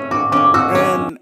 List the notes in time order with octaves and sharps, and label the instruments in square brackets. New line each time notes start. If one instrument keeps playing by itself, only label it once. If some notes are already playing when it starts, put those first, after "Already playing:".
Already playing: [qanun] A3 C#4 [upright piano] E6
[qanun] F#4 [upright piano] D6
[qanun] C#4 [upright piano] D6
[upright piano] D6
[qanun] F#4 [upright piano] E6
[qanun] C#4 [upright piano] D6